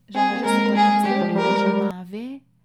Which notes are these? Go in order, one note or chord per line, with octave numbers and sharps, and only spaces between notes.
C4 G#4
A#3
G#3 A#4
G#4
G3 G4
F3
G3 A#4
G#3
G3